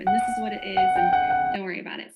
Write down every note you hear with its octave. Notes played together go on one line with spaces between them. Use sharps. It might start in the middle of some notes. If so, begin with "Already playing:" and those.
F#5
F#5
G5
F#5
F#5